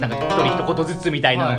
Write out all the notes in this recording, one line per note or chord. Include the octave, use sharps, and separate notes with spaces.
C#3
D#3
G3
F3
F#3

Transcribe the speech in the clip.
なんか一人一言ずつみたいなのはい。